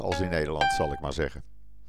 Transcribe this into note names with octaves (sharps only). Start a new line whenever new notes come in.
C#4
G5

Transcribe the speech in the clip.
als in Nederland, zal ik maar zeggen.